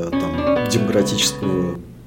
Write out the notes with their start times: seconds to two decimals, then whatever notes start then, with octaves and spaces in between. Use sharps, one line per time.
0.12 B2 C#4
0.33 B2 D4
0.47 C#4
0.55 B2 B3
0.77 A3
0.99 C#3
1.21 C#3
1.43 C#3